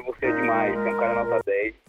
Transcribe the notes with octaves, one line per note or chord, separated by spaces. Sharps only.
A#2 D#4
G#3
G#3 A#4
A#2
A#2 A#4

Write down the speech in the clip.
Você é demais. Você é um cara nota 10.